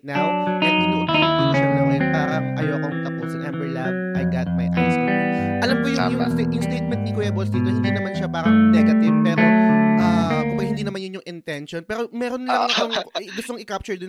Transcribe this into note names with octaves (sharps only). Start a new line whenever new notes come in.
F#3 D4
F#3
D#4
F2
D#2 E4
D#4
E4
C#3
C#4
D#2
F#3 C4
C2
D#3
E3
E3
E3
F#3
F2
F2
E3 B3
G3
G2
E2 A#3
B2
E2
G3
G#2
G#2
B2
G3
E2
G2 A3
G3
D#3
F#3 A3
D3
F#2
D2 A#3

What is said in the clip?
now and inuunti-unti ko siyang laruin. Parang ayokong tapusin. Amber Lab, I got my eyes on you. Alam ko yung Tama. yung, sta- yung statement ni Kuya Boss dito, hindi naman siya parang negative pero ah kumbaga hindi naman yun yung intention. Pero meron lang Ah. akong gustong i-capture din